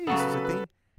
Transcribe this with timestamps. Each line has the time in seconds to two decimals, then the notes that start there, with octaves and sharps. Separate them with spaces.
0.07 C#3 F#3 B3 A4
0.20 B4
0.32 A4
0.45 B4